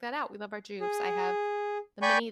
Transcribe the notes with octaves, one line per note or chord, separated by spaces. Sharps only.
G#4
D5 G5 G#5 B5 C#6 G6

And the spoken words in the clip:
that out. We love our Joovvs. I have the mini,